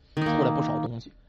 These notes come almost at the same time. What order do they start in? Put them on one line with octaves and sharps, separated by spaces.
D#3 D#4 A#3